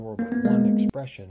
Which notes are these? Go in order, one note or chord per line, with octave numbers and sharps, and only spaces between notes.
A#3
B3
G#3 A#3